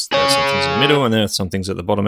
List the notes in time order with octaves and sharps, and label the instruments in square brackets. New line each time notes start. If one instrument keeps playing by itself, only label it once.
[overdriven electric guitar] G#4 C#5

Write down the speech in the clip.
there are some things in the middle, and there are some things at the bottom